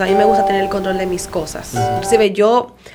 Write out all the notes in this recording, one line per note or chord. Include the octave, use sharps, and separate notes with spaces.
A2 G3 G5
A2 G3 F#5
G5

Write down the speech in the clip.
A mí me gusta tener el control de mis cosas. Inclusive yo,